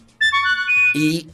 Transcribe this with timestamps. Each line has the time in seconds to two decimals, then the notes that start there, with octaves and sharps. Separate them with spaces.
0.21 A6
0.33 C#6
0.44 F#6
0.56 F#6
0.68 D#7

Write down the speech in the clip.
y,